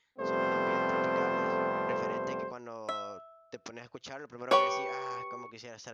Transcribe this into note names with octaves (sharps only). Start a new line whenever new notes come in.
F2 C3 G3 A3 B3 C5
E5
G4 B4 C#5 C#6